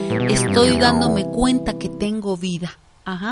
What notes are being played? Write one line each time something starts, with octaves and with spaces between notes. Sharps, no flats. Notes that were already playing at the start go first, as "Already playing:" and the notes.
Already playing: E3 G3
A2 B3
B2
C3 G3
B2
G2 C3
F2
E3
E2
E3
E3